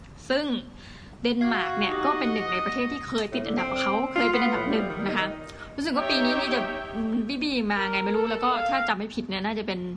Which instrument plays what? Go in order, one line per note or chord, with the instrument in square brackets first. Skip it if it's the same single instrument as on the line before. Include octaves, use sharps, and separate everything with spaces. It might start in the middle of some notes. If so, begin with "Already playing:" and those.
[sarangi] F#4 [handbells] F5 G#6
[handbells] D#4 G4 [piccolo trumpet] D#5
[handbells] F#5
[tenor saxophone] A2
D3
C4
F4
B3
A2
G3
D#3
D#4
[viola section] D#4 G4 C#5 E5 G5
[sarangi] A#4
A4
F5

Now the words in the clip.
ซึ่งเดนมาร์กเนี่ยก็เป็นหนึ่งในประเทศที่เคยติดอันดับเขาเคยเป็นอันดับหนึ่งนะคะรู้สึกว่าปีนี้นี่จะบีบีมาไงไม่รู้ แล้วก็ถ้าจำไม่ผิดเนี่ยน่าจะเป็น